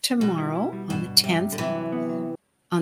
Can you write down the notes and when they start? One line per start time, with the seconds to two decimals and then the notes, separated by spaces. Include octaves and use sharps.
0.20 B2 G3
0.38 E4
0.55 E4
0.73 G3
0.90 G2 B2
1.06 G2
1.24 C3 G3
1.41 G2
1.52 D3
1.58 C3 E3 F#3
1.75 F#3
1.92 B3
2.09 F#3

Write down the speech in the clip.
tomorrow on the 10th on